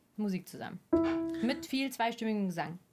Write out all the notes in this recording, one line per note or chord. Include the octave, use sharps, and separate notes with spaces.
E4